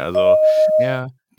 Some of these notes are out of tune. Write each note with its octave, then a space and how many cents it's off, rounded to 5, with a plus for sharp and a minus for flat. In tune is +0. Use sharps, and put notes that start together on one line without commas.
D#5 -5